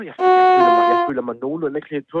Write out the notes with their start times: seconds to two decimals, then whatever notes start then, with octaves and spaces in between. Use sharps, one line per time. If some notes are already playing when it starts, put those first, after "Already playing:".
0.21 F#4
0.60 F4